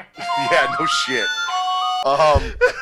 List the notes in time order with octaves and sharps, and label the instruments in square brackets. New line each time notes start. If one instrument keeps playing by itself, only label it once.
[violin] F5
[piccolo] C6
A#5
C6
C#6
F6
D#6
F6
[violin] A5
[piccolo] F#6
F6
C6
[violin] F#5 [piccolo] C#6
[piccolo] C#6
D#6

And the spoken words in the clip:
Yeah, no shit. Um,